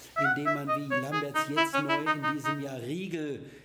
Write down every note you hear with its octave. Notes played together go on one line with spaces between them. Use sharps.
E5
F#5
E5
D#5
C#5
G#4
D#4
E4
C#4
E4
D#4
D#4
D#4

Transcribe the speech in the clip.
indem man wie Lamberts jetzt neu in diesem Jahr Riegel